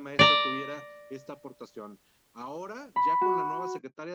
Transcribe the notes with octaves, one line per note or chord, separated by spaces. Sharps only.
D5 A#5
B5
F#4